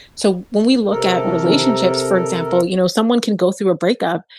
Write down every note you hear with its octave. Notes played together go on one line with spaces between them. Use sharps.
C3 A4 A#4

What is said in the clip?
So when we look at mm-hmm. relationships, for example, you know, someone can go through a breakup